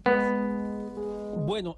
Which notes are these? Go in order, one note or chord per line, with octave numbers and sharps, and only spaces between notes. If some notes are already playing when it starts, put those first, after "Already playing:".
G#3 B3
G#3